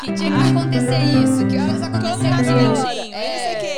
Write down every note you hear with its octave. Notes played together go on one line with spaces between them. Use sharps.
G3 E4
D4
C3
E4
C3
B3
C3 C4
D4
A2 C4
G3
A2
A2
C3
B3
C3
B3
A3